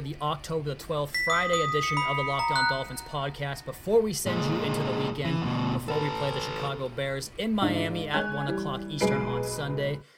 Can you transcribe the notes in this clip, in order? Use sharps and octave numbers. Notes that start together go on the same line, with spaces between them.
B6
D#6
D#6
C#7
B5
A#5
F#6
A#2 G#3
E3
D2 B2
A4 B4
G#2 D3 D4 D#4 F4
G#3 C#5 G#5 F#6 G#6
E3 G3
B1 G#3 G#4 B4 C7 D7